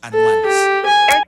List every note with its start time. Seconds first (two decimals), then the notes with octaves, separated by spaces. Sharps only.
0.13 A4
0.46 G4
0.86 G#5